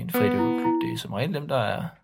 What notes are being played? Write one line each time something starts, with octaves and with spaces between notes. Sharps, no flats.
B3 B4
E4
E4